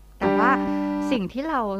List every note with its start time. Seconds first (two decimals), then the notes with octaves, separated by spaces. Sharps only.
0.23 G3 D4 G4
0.67 D4